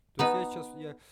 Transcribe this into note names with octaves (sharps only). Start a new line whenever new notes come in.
B3 D#4 B4